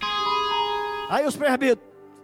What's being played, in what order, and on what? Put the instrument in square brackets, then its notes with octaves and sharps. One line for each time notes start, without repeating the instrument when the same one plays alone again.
[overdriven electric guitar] G#4 [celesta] C6
[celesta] B5
A#5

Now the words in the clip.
Aí os presbíteros.